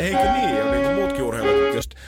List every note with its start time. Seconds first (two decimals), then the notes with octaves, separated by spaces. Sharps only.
0.11 C#4 G5
0.51 C#4
1.41 C#4 G#4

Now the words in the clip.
Eikö niin? Ja niin kuin muutkin urheilut, että jos